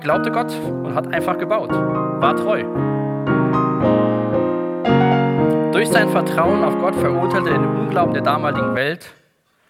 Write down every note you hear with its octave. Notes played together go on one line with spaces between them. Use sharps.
D#3 A#3 D#4 D#6 F#6
C3 F3 C4
F3 C4 D#4
C3 D#3 F#3 C4 D#4 C#6 F6
C#6
C6 D#6
F3 A#3 D#4 C#6 F6
C#3 G#3 D#4
C3 D#3 F#3 C#6 F6
C6 D#6
A#2 G#3 C4 D#4
F3 C4 D#4
C#3 F#3 A#3 F5
F#5
F5
D#3 A#3 D#4
D#3 F#3 C4
F3 G#3 C#4
C3 F3 C4
G#5
A#5
C6
C#6
C3 D#3 G#3 C6 D#6
A#2 F#3 C4 D#4
D#6
A#2 G#3 C4 C#6 F6